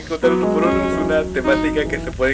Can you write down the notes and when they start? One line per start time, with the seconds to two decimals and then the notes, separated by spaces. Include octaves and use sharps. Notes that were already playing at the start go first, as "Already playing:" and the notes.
0.23 F#3 B3
0.43 G#3
0.63 G#3 C#4
0.83 F#3
0.92 E3
1.01 F#3
1.44 D#4
1.85 E3